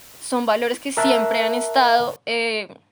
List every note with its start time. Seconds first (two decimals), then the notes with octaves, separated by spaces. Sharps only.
0.97 A#4 E5 A5 F#6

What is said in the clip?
son valores que siempre han estado, eh,